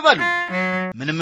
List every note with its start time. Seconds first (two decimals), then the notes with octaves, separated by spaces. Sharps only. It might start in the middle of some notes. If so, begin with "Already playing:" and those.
0.19 F4
0.51 F#3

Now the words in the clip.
በሉ። ምንም